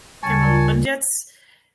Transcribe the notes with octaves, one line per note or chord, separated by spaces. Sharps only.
D2 C#3 G3 G#5 A5 C#6
F4 A#4 D5